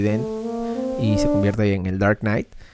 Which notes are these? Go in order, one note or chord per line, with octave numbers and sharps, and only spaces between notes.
A3
A#3
C4
D4